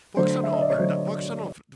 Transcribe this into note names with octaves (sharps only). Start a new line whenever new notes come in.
D3 F#3 A3 C5
E5
D#5
D5
C#5
D3 F#3 A3 C5